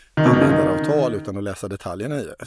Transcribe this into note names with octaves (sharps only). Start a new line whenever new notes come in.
D#3
B2
D#3
C#3
D#3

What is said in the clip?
användaravtal utan att läsa detaljerna i det.